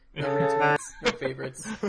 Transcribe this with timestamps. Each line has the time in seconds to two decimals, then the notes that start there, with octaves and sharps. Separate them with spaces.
0.22 C#3 A4
0.41 C#3
0.61 D3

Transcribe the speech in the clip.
No retweets, no favorites,